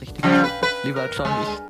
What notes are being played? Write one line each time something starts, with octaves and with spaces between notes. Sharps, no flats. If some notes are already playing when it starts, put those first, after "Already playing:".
C#3 F3 G3
B4
B4
A#4
G#3